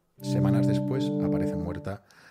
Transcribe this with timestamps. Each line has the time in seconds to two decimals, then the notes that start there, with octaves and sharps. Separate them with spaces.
0.20 C3 G3 D4
0.91 D3 G3 D4